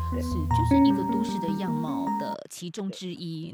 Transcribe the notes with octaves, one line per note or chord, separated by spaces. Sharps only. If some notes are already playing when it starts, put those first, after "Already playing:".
Already playing: E2 C6
B3
E2
A#2 A#5
C#4
G3
A#3
G3
G3
A#3
C#4
G#3 A#5